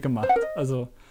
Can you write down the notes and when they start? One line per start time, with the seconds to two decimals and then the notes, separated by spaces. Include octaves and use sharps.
0.23 C5
0.29 F#5
0.36 A#4
0.42 D#5